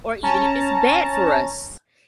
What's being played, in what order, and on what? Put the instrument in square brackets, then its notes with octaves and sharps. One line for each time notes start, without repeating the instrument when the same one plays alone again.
[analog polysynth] C#4 A5 A#5